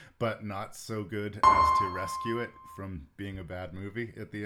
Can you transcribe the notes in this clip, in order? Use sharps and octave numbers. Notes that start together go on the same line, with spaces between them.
C6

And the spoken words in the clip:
but not so good as to rescue it from being a bad movie at the